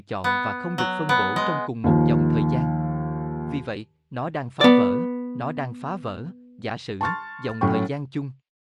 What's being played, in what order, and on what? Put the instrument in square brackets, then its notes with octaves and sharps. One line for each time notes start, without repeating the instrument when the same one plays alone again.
[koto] B3
F#3
B3
G#3
[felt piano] D#2 D#3 F3
[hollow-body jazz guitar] B3 D5
[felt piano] A5 C6 C#6 F6 A6
A2 F#3 C#4 G5 C#6